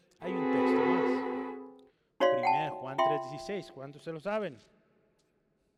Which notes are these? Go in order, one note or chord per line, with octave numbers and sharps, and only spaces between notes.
C4 F#4 G#4 A4 B4
D#4 F#4 C#5 D5 F5 C6
F#5 G5 A5
F4 E5 G5 C6